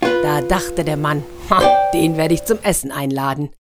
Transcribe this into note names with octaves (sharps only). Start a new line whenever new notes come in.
F4 B4
C5 D5 G5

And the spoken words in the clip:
da dachte der Mann, ha, den werde ich zum Essen einladen.